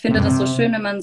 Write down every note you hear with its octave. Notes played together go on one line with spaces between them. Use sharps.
C3
G2
C3